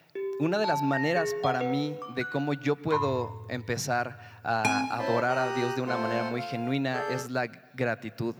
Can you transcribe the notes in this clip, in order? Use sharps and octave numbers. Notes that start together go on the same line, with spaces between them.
G4
A5
A#6
G#4
F#5
B4
D6
F#6
F#2 A2 B5
C4 G#5
C#4 E4 C5 A5 B5 C6
G4 A#5 D#6 F#6
A3 F4 C5 F#5 C6
F5
G#4 A4 D5 G6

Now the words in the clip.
una de las maneras para mí de cómo yo puedo empezar a adorar a Dios de una manera muy genuina es la gratitud.